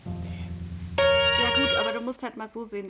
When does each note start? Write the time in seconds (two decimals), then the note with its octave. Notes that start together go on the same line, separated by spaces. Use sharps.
0.05 D#1 F2
0.98 A#4 C#5